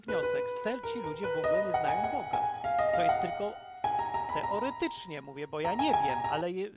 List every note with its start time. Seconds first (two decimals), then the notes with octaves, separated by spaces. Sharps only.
0.08 B4
0.23 B4
0.83 A#4
1.04 A#4
1.24 B4
1.44 D#5
1.74 F#5
1.88 G#5
2.04 F#5
2.33 G#5
2.64 F5
2.79 D#5
2.93 F5
3.09 F#5
3.84 G#5
3.99 A#5
4.14 A#5
4.29 B5
4.43 A#5
5.65 A#5
5.79 G#5
5.93 G#5
6.09 A#5
6.24 A#5